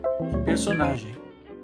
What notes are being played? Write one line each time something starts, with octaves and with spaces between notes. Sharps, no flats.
C5 E5
E3 C4
D2 A#2 G3 C#5
G3 A3 C#4 D#4
E3 G#6 D7
E2 D#4 C5 A6 C7 D#7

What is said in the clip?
e personagem.